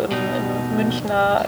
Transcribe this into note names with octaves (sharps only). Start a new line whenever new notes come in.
B2 D#4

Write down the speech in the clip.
im, im Münchner